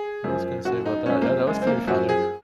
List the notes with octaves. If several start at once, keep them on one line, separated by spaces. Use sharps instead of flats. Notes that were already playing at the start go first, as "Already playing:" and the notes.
Already playing: G#4
F#2 F3
F#1 F#4
D#4
F#2 F3 C#4
A#3
C4
F#1 G#3
C4
A#3
F#2 F3 F#4
G#4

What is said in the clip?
what else can I say about that? Yeah, that was pretty funny.